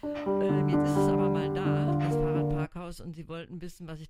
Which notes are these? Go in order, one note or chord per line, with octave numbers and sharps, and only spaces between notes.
D4
G3
D3
D3
G3
G3
G3
D3
F4
A#3
D3